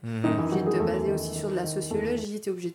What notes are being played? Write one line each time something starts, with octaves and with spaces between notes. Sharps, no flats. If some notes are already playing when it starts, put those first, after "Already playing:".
F#2 D#3 D#4
E3 E4
D#3 F#3 F#4
G#3 G#4
E2 A3 A4
D#3
D#3
D#3
E2 A3 A4